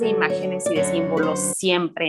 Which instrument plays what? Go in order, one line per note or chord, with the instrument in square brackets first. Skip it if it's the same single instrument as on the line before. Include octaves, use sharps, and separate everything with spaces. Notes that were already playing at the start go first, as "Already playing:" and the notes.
Already playing: [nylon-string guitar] G2 D3 F#3 A3 A4
C#5
D5
F#2 D3 F#3 C#5
B4
C5